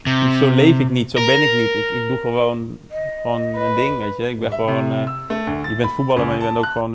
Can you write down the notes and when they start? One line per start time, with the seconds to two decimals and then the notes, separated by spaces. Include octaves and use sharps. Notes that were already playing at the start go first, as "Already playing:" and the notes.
0.07 C3
1.18 A#4
2.91 D#5
3.55 B4
4.52 E5
4.68 C3
5.07 E6
5.30 A3
5.47 D2
5.64 A6
5.84 B5
6.16 C#2
6.41 A5
6.63 F#6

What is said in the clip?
ik, zo leef ik niet, zo ben ik niet. Ik, ik doe gewoon, gewoon mijn ding, weet je. Ik ben gewoon... Uh, je bent voetballer, maar je bent ook gewoon...